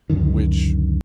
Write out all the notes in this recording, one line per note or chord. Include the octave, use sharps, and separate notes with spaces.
C#2 F#2 D3 D#3